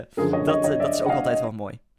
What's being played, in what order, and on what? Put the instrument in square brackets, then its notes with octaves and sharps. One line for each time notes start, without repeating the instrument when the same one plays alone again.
[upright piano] F#2 D3 F3 G#4 A#4
C#5 D#5
C#5 D#5
C#5 D#5
D5 E5
F#5
D#5 F5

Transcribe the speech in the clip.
dat, dat is ook altijd wel mooi.